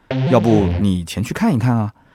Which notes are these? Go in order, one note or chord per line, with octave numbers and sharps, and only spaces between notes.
C3
F3
D#3
F2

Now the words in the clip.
要不你前去看一看啊？